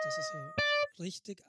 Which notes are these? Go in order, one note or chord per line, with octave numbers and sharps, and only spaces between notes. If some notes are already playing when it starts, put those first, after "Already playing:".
Already playing: D#5
D5